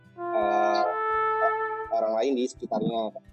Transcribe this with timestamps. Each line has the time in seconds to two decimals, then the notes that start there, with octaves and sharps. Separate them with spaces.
0.19 F4
0.84 A4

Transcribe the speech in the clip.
uh, orang lain di sekitarnya.